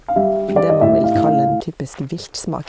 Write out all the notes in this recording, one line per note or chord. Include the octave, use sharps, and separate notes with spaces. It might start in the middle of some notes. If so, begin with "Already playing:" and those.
F5
G3 E5
G3
D5
D#5
A2 E5
F5
A2
F5